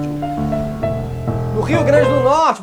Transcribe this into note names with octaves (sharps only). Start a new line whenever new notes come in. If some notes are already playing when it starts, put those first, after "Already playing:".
Already playing: D3
F5
D2
E5
E1 E5
E1
E1 D5
B4
C5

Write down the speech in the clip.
de Uber. No Rio Grande do Norte,